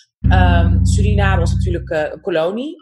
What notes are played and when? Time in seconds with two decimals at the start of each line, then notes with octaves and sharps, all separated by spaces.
0.24 C2 F#2 C3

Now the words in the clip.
Um, Suriname was natuurlijk een kolonie.